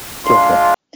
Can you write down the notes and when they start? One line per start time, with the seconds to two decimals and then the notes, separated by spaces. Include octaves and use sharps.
0.24 G#3 D4 F4 C6